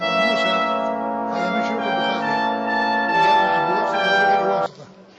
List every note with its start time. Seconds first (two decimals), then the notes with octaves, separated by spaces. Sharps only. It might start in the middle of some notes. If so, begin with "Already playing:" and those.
Already playing: A2 E3 A#3 C#4 E5
1.34 F5
1.78 G5
2.21 A5
2.65 A5
3.07 E3 G3 A#3 A5
3.51 A5
3.94 G5